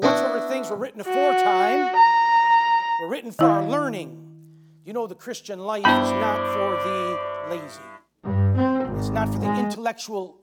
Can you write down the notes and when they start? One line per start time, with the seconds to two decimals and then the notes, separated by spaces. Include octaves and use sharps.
0.02 B3 D4 E4 F#4
1.07 F#4
1.96 A#5
3.39 D#3 E4 F5
5.85 G2 B3 D4 E4 C5 D5 A5 B5
8.24 G2
8.56 C4
8.87 G#1
9.43 G#3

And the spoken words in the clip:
whatsoever things were written aforetime were written for our learning. You know, the Christian life is not for the lazy, it's not for the intellectual